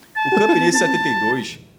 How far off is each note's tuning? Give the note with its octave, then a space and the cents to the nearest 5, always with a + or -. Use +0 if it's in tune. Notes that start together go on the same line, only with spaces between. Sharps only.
A5 -25
A5 +10